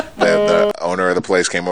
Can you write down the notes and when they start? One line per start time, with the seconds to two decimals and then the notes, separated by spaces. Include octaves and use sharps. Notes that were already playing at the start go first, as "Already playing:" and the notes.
0.19 G#3